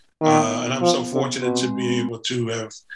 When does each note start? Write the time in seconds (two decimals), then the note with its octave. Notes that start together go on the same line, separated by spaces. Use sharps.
0.21 D#3 B3
0.82 F3
1.12 C3
1.42 B2 C4
1.62 G#3
1.81 B3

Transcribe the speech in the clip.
Uh, and I'm so fortunate to be able to have